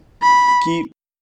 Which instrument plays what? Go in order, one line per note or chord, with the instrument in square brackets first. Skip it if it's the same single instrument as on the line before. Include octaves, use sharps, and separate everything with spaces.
[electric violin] B5